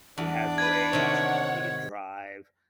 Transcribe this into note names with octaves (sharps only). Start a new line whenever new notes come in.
E2 D4
B4 G#6
C3 D#3 C#5 F#5